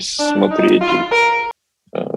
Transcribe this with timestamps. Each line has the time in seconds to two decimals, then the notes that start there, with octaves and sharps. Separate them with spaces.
0.19 D4
0.51 D#4
0.81 F4
1.11 A#4